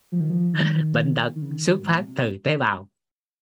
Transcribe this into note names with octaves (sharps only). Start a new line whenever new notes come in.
F3
D#3
F3
D#3
D#3
C#3
D#3
G#2
A#2
C3
C#3